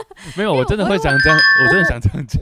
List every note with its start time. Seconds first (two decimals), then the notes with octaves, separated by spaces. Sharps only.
1.10 G6
1.20 A6
1.29 C#6
1.39 A6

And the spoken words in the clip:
没有，我真的会想这样，我真的想这样讲。